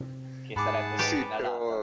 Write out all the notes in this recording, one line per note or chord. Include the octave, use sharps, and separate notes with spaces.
C3
G#2 G#4 F#5 A5 B5 D6
G4 B4 D5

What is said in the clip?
che sarebbe una sì, però...